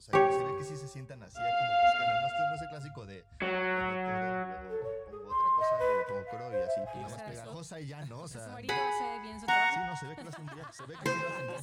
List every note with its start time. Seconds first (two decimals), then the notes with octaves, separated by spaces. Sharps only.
0.13 G4 C#5
1.40 F5
3.42 F#3
4.69 A4
4.83 C#5
5.11 G#4
5.29 C6
5.59 D#5
5.78 B4
6.06 B4
6.26 F5
6.51 C5
6.66 E5
6.85 G#5
8.69 G#4 F#5 B5
9.48 F#5 A#5 C#6
11.06 C5